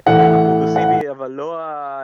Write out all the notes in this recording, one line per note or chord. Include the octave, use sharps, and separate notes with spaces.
A2 E3 A3 F#5
F#5